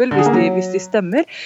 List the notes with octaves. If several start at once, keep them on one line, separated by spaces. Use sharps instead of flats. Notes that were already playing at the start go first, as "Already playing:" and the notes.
D3
G#4
A#3
F#3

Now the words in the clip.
Hvis, hvis de stemmer.